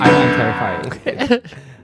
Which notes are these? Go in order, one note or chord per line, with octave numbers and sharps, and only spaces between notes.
F#2 D3 B3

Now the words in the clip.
I'm, I'm terrified. Okay.